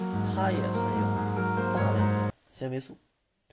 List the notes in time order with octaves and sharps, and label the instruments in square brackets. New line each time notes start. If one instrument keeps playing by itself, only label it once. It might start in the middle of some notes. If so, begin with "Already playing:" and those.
Already playing: [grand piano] F#3 A#3
G#2
G#2
F#3 C5
A#3 A#4
G#2
G#2 G#4
F#3 A#4
A#3 C5
G#2 C#5
G#2 C5